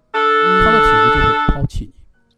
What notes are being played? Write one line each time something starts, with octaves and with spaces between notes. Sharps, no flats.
D4 A4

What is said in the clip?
嗯，他的体制就会抛弃你，